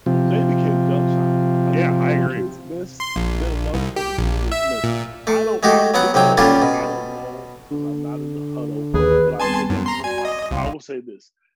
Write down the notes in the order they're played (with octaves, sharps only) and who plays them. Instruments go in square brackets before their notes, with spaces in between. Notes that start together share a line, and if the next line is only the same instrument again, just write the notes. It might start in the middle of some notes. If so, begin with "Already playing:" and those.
[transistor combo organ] C3 F3
[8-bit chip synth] C6
A#1
C2
G4
A#1
E5
A#2
[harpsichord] A3
G#3 A3 F#4 G4
F#3 B3 F#5
B1 C3 F#3 G5
A#2 D3 G3 C#4 D4 F4
B2
[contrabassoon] D3
[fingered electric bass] D#2 [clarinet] G#4 [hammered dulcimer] B4
[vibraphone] G3 B3 C4 [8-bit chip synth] G#5 A5 C6
[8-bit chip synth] F#2
A#5 C6
[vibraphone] F#4 D5 [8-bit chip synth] G#5
[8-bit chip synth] D#5 [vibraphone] D6
[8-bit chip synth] C2 [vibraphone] F5 C6